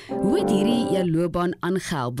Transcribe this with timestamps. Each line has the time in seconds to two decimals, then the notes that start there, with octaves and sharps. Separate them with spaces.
0.09 C3 G3 C4 G4
0.38 G2 D3 G3 D4 F4
0.68 C3 G3 C4 G4